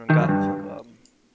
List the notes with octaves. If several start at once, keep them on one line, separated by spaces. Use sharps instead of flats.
D#3
F#2
G2